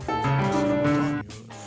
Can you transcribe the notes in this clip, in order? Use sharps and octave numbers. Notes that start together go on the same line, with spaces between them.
A4
C#3
G3
D4
D4
D3
D3